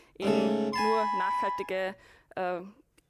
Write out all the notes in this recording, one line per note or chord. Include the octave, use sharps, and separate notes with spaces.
G#2 C#3 A3
G#5 A5 B5 C6